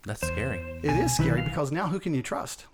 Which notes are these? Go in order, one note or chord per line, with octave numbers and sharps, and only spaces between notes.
E2 C5
C2 B2 G#5
B1 D#3 E4 B4
F5